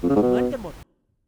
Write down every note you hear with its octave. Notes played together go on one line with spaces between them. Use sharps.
F2
C#3
G#2
B2